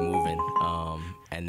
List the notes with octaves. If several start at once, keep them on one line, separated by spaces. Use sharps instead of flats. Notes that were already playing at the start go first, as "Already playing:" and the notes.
Already playing: C#4 G#4 C5
G#5
C6
C6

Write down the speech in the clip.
moving. Um, and